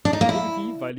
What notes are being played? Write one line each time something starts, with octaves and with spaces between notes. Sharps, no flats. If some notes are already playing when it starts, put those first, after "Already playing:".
D4
D#4
A#3
E4